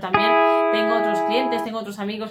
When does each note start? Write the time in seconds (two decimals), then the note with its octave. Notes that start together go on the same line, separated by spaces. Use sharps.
0.14 E4 G#4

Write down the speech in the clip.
también tengo otros clientes, tengo otros amigos